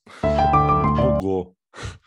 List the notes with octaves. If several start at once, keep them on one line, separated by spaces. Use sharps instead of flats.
D2 E5
G5
D3 D6
D6
D2 C6
D5